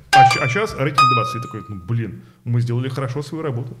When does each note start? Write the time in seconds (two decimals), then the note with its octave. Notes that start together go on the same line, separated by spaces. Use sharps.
0.13 G4
0.31 D6
0.98 D#6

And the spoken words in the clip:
а, а сейчас рейтинг 20. И такой, ну, блин, мы сделали хорошо свою работу.